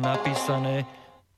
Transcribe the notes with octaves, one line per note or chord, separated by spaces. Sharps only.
F4
G#3
C#4
C4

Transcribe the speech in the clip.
napísané